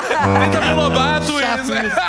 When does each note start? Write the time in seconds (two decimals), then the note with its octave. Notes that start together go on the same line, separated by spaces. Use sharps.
0.21 G2
0.63 E2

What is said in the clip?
tem também Lobato e...